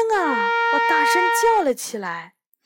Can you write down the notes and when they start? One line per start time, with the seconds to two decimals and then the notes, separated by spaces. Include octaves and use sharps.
0.12 A#4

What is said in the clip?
啊！我大声叫了起来。